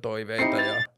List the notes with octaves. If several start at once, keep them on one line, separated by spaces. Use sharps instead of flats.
C4 D#4 E4 G4 C7 C#7
A6 F7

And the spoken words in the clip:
toiveita ja